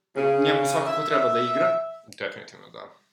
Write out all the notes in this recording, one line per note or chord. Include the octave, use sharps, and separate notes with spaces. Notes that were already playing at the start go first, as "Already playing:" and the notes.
C#3
E5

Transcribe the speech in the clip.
njemu svakako treba da igra, definitivno, da.